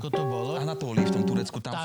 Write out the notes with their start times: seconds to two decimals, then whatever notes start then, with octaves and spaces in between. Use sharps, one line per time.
0.13 G4 C#5
0.97 F#3 G3 C#4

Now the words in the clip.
ako to bolo, Anatólii v tom Turecku, tam Tak.